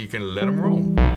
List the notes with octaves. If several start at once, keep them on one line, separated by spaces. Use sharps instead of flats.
G3
E3 G3
B1